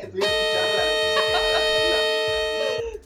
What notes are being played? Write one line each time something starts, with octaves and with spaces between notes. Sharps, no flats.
A4 D#5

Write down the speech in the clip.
Estoy escuchando la noticia que van a decir ahorita. ¿eh?".